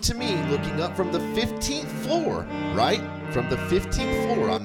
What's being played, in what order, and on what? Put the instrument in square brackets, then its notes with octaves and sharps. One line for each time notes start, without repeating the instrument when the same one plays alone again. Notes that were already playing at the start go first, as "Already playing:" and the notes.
[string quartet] F#2 D#3 D4
D2 D3 D4
D2 C3 D#3
F#2 D#3 D4
F#2 D#3
D2 D3 C4